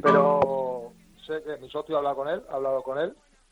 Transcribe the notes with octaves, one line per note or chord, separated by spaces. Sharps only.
F3 A3 G4 D#5 B5 C6